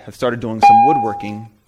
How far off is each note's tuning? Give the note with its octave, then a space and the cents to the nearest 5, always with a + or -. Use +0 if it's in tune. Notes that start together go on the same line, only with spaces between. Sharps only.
G#5 -45